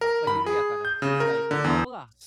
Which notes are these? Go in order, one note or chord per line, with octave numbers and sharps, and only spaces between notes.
A#4
B5
G#4
G6
C#3
A#4
D3
E2